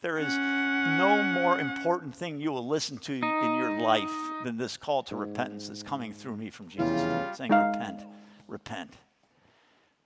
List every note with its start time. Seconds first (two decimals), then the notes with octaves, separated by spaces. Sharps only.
0.19 C#4 F#5
3.23 D#4
5.11 G#2
6.78 F1 E2 C#3 E3 G3 F4 F5
7.49 G#3 D#4 F5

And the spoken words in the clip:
there is no more important thing you will listen to in your life than this call to repentance that's coming through me from Jesus, saying, Repent, repent.